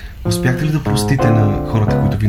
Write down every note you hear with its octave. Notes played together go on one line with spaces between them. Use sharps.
F3
G#2
D3 C4 F4 C5 F#5
C#2 B3 B4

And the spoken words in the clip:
Успяхте ли да простите на хората, които ви